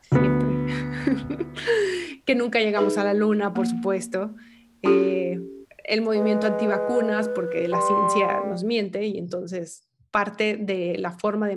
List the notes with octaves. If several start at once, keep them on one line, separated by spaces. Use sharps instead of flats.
D2 B3
D#4 G#4 B4 E5
A#3
C#4 F4 G4 A4
G#3 B4
G3 C6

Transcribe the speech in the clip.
Siempre. que nunca llegamos a la luna, por supuesto. Eh, el movimiento antivacunas, porque la ciencia nos miente y entonces parte de la forma de